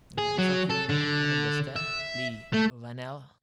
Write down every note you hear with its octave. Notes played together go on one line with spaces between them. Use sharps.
G#4
F#3
A4
D3
E5
A3